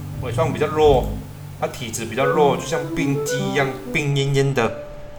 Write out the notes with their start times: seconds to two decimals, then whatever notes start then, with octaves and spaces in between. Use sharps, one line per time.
0.14 D#2 A2
0.28 A#2 D3
0.43 C3 F#3
0.84 G#1 D2
2.20 B4
2.33 F3
2.55 C5
2.70 B4
2.82 E4
2.96 C#4
3.13 A4
3.27 B4
3.38 G3
3.58 G4
3.85 B3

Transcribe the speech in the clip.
伟创比较弱，它体质比较弱，就像病鸡一样，病恹恹的。